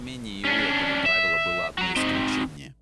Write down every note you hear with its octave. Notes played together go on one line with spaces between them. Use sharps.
C#4 D4
E5
F#4 A#5
C4 D#4